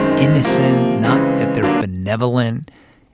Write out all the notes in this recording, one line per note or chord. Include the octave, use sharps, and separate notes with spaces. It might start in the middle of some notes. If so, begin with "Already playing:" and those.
Already playing: F#2 D#3 G#3 C4
C3 F3 A#3
C#3 E3 G#3 C4
D3 F#3 A#3 D4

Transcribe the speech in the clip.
innocent, not that they're benevolent.